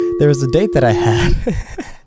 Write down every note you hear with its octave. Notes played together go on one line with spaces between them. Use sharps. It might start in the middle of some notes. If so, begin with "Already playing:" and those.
Already playing: F4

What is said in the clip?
there was a date that I had.